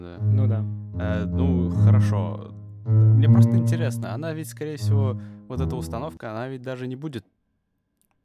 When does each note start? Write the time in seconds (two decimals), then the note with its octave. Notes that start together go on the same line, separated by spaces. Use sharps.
0.16 G#2
0.94 F2
1.32 F2
1.70 G#2
2.86 A2
3.24 A#2
4.79 G#2
5.56 E2